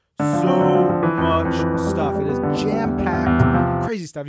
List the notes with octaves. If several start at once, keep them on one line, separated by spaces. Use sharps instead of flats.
D3
F3
C4
D3
F3
F3
E3
F2
F2
F2
E3
F2
G3
G3
G3
B3
D3
D3
G3
E2
G3
E2
E2
C3
F3